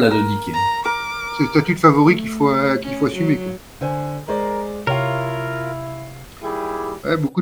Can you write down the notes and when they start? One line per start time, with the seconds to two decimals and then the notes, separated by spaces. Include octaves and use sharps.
0.11 A#4
0.54 A#5
0.85 A#4 D6
2.04 A3
2.84 C#4
3.14 F#3
3.81 D3 C5 G#5
4.28 G#3 A#4 C5 D5
4.87 C3 E4 F4 A#4 C#5 F5
6.42 D#2 G3 E4 G4 G#4